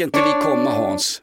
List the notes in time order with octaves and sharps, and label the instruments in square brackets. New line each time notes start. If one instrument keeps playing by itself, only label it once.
[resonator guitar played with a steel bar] D4 C#5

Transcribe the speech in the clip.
inte vi komma Hans,